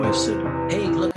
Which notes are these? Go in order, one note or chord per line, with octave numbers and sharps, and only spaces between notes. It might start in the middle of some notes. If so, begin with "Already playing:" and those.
E2 C3 E3 C5
E2 C3 E3
E2 C3 E3